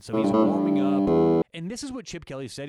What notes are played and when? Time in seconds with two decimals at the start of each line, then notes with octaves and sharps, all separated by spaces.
0.13 A2
0.23 G2
0.33 A2
0.44 G2
1.07 E2